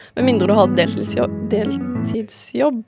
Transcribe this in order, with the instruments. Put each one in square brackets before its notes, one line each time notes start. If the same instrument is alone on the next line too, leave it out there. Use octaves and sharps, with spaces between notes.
[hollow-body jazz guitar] G#2 E3 C#4
B3
B3
C#4
A3
F#2 E3 G#3
F#3
C#4
B3
A2 E3 A3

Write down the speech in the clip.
Med mindre du har deltidsjobb. deltidsjobb.